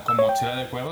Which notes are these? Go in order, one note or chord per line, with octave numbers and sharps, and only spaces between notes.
E6
C#5
G5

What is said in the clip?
con mochila de cuero